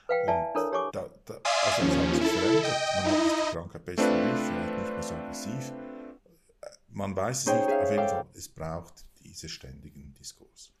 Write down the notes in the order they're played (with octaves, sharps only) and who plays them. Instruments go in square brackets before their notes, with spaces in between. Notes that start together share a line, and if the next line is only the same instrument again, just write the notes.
[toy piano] B4 F5 G5
E4 D5 E5 G#5 A5
D4 E4 A4 A#4 C#5
G4 C#5 G#5 C#6 D6
[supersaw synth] D5 E5 F5 G#5 C6 D#6
D#2 F3 C#4
E4 A4
D#5 G5
D#4 E4 D#5
[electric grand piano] A3 C4 D4 F4 B4
[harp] C#4 D#4 G#4 C5 C#5 G5
G#4 E5 F5
A4 F5 G5 D6